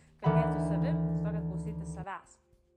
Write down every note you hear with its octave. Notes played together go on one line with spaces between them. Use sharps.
D2 D#3 E3 F#5 B5